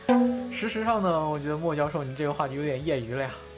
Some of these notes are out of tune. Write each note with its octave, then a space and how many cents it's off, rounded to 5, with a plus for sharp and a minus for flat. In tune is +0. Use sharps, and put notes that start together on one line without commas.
B3 -25 C5 -45 G5 +0